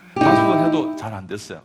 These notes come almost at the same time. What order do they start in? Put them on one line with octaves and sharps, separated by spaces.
G4 D#4 E4